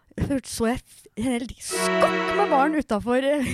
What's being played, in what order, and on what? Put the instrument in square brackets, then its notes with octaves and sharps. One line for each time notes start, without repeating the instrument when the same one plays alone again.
[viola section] F#3 E4 F#4 A#4 E5